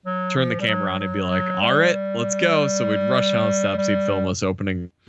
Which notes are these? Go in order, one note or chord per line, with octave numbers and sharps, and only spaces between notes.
F#3
F3
G3
F#3
F#3
F#3
G3
G3